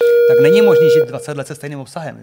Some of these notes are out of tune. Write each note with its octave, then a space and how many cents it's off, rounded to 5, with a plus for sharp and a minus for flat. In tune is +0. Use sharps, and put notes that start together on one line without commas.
A#4 +30